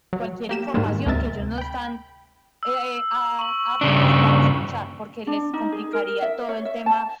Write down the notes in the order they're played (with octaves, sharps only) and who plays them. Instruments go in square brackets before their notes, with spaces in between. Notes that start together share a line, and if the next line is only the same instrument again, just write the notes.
[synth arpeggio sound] F#3
A#3 G4 E7
G#2 D#3 G3 G#3 A#3
D2 C3 G#3 A#4 E5 A6
G5 B5
[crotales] E6
C#6 F#7
[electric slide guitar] G2 C#3 D4
[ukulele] D4
D#4
G#4
A#4
E5
C#5
E5
A5